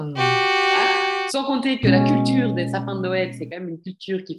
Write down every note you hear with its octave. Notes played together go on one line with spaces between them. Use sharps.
F#4 G4
B2 G#3 C#4